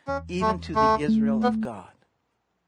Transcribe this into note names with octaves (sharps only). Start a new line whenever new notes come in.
E2 C#4
E2 A3
C#2 A3
A3
B3